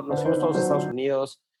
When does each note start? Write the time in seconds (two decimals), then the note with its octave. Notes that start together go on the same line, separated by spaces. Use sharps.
0.10 D3 C5
0.17 B4
0.25 D#4 C5
0.32 B4
0.40 B3
0.55 F#3 C5
0.70 D3